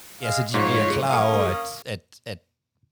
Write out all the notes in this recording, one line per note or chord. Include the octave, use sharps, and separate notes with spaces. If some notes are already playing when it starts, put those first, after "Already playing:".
G#3 F5
G#2 F4 C#5
A#3 C#4 F5 D#6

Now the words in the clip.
Ja, så de bliver øh, klar over, at, at, at,